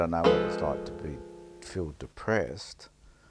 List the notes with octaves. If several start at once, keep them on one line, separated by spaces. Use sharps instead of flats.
F3 G#3 A4 B4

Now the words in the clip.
I know what it's like to be feel depressed,